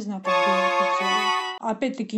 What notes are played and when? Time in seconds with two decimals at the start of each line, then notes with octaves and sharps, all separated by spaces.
0.25 F4 C#5 A5 C#6 D#6
0.97 F#4 B5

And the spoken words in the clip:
знаю, как бы я это делала. Опять-таки,